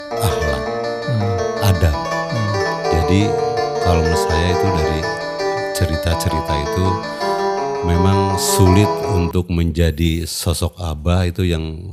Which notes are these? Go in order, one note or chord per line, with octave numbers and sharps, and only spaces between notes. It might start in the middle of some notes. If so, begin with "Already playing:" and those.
Already playing: D4
A#2
E5
A3
D5
D4
A#2
D4
D4
A#2
A3
D4
D4
E3
C#5
E3 D5
D4
C#5
D4
G4
A4
E3
D3 G4
D3
A#3
D3
D3 F4
A#3
F4
A#3
A4
G3
E3 A4
A#3
G4
E3
G4
D4
E3 A4
D4
D4 G4
D4
D4
D4
E3
E3
E3
A3
E3
D4
G3 F4
G3
C#3
C#3
G3
G3
C#3
G3
C#3 E4
E3
C#3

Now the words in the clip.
akhlak, adab. Jadi kalau menurut saya itu dari cerita-cerita itu memang sulit untuk menjadi sosok abah itu yang